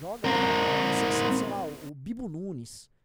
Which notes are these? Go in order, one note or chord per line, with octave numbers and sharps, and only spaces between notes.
C4 A#4